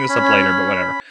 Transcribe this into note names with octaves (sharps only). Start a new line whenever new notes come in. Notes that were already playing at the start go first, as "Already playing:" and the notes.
Already playing: B5
C#4
C#4
C#4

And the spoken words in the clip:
this up later, but whatever.